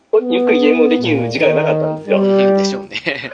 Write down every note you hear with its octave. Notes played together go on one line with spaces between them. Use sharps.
B3
A#2
D#3
G3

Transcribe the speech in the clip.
ゆっくりゲームをできる時間がなかったんですよ。えうんでしょうね。